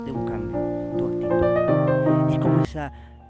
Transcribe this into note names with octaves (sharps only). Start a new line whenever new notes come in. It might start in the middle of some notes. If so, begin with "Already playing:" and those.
Already playing: A#3
A#2 F3
A#2 F3 D4
A#2 F3
D5
A#2 F3 C5
D5
D#5
C3 D#3 D5
C5
C3 D#3 D#4
C3 D#3